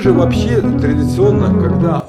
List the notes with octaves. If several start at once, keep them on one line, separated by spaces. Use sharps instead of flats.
B2 B3
C#4
E2 B3
E2 G#3
B2
B2 B3
C#4
E2 B3
E2
B2
C#3 C#4
G#3
F#2 F#3
F#2 G#3
E3
C#3 F#3
C#3 E3